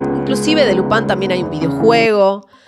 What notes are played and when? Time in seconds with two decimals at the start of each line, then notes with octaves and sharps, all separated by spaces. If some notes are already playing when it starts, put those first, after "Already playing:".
Already playing: C#2 G#3 B3
0.10 C#3
0.28 G#3
0.48 B3
0.66 C#2
0.86 C#3
1.04 G#3
1.24 B3
1.42 E2
1.62 C#3
1.80 E3